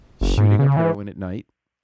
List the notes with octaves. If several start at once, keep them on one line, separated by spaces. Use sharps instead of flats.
F#1
G#2
C#3
E3